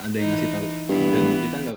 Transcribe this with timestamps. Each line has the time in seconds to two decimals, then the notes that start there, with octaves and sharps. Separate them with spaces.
0.19 E3 D#4
0.89 G2 E3 B3